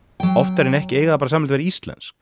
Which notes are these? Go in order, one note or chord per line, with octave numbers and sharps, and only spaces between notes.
F#3 G5